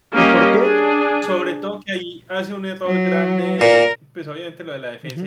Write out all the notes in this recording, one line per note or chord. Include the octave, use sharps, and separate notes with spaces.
G3 A#3 C#4 G4 A#4 D#5
D4 G#4
F#3
A#2 A#4